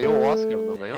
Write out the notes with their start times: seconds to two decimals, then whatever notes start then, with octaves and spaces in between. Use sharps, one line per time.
0.03 A3